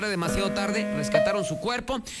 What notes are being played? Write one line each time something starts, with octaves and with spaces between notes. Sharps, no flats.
G3 G#3 B3
D#5 E5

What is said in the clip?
era demasiado tarde, rescataron su cuerpo,